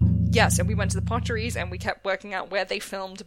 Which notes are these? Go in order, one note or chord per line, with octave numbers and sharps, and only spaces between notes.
E2 A2 F3 G3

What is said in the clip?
yes, and we went to the potteries and we kept working out where they filmed